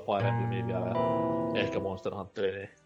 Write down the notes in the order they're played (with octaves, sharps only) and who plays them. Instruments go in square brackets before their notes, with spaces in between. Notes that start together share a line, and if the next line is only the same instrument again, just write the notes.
[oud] A#2
[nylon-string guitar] D#2 C3 E3 [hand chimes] C5 E5 B5